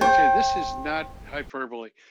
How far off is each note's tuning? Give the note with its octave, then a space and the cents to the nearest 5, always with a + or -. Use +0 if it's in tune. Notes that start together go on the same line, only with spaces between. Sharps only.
C5 +40 G5 +0